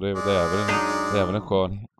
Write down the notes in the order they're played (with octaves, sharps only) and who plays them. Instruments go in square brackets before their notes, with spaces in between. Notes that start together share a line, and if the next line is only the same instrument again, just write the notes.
[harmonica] G#3 D5
[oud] F#2 D4 D#4